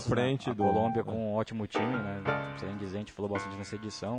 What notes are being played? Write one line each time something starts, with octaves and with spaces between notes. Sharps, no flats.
G5
A#3 B3 D4 D#4 G4 A4
C#2 F6
C#2 C#3 G#3 A4 D5 F6
G2